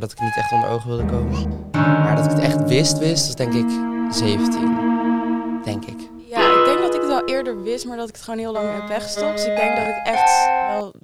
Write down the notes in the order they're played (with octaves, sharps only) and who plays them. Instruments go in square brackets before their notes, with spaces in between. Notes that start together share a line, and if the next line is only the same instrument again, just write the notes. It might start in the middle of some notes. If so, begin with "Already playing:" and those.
[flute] G#5
[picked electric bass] D#2 G3 G#3
[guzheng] D3 D#3 F#3 G#3 C#4 D#4
[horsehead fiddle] A#3 E4
[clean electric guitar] F4 G#4 B4 D#5 E5
[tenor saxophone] G#3
G#3
[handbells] F5 G#5
[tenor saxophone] C4 [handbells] F#5 G5 A5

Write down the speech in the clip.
dat ik het niet echt onder ogen wilde komen. Maar dat ik het echt wist, wist, was denk ik 17. Denk ik. Ja, ik denk dat ik het wel eerder wist, maar dat ik het gewoon heel lang heb weggestopt. Dus ik denk dat ik echt wel